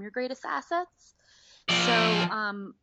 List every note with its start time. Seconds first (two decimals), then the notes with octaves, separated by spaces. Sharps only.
1.69 F3 D5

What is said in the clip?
your greatest assets. So um,